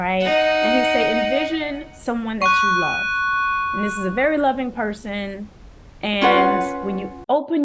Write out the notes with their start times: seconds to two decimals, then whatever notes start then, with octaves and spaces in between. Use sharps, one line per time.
0.21 D#4 F#5
2.42 C#6 F#6
6.21 C#4 F4 B4 F#5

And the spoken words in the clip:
right, and he say envision someone that you love, and this is a very loving person, and when you open